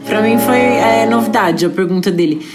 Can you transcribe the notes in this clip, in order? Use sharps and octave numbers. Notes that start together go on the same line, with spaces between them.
A#2 G#3 C#4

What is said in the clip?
Para mim foi é, novidade a pergunta dele.